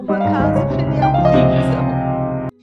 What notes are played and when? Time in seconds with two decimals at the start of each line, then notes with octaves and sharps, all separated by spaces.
0.08 G3 D#5
0.20 F5
0.24 G#2
0.33 F5
0.39 G#1 D#5
0.55 C#2 C#5
0.70 C3
0.87 C#2
1.02 C#2 G5
1.14 F5
1.18 F3
1.25 D#5
1.34 C3